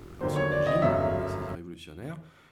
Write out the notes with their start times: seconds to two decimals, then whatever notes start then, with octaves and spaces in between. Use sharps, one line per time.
0.21 D#2 D3 F#3 C5
0.36 C#5
0.52 D5
0.67 D#5
0.82 G1 F#2 C#3 F#3 E5